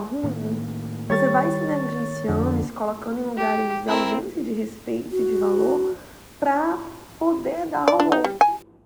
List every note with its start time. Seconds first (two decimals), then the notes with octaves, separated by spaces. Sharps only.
0.23 A2 D#3 A#3
1.10 D#3 G3 C#5 C#6 A6
2.28 F2 D3
3.38 G4
3.88 C4 E4 A#4
5.11 F#4
7.88 D5
8.00 D4
8.12 D#4
8.24 G3
8.41 G#5